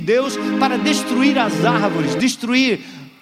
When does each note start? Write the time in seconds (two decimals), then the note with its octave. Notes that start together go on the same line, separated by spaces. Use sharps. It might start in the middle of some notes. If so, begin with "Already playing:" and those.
0.18 G#3 C4 D#4 G#4 C5
1.40 E3 C4 D#4 A4 C5